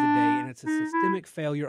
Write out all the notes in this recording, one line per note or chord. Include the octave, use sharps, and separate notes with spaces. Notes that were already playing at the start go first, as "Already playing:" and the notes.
Already playing: D4
D#4
E4